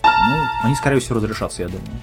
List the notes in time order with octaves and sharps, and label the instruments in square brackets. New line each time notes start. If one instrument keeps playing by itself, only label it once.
[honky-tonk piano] A5 A#5 F6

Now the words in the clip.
ну, они, скорее всего, разрешатся, я думаю.